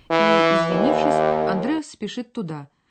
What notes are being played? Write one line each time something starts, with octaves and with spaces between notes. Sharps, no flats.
E3
D#2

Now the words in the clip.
и, извинившись, Андреас спешит туда.